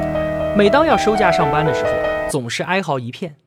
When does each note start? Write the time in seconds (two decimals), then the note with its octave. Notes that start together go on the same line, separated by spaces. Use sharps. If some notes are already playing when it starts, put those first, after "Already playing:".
Already playing: D#2 D#3 G3 D#5 E5 F#5
0.15 D#5
0.40 D#5
0.66 E5
0.91 G5
1.15 F#5
1.24 E5
1.32 F#5
1.40 A4
1.66 B4
1.85 D#5
2.04 D#5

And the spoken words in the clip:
每当要收假上班的时候啊，总是哀嚎一片。